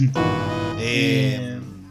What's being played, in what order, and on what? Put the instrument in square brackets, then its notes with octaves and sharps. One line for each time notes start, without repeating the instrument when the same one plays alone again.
[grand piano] G#1 G2 [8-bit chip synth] A#2 B4 [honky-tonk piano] D#3 E3 D#4 [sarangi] F#4
[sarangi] D#5